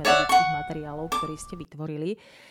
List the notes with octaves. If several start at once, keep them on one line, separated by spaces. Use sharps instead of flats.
C#5 D5 E5 F#5
F#5 C#6
D6